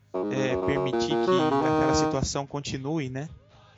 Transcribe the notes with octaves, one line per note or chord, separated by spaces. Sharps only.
F#2
G#2
G#2
F#2
F#2
F#2
A#2
A#2
F#3
D#3
C#3
D#3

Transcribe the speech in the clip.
é, permitir que aquela situação continue, né?